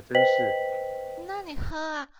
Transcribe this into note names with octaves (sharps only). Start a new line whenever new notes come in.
B4 C5 D#5 G5 B6 F#7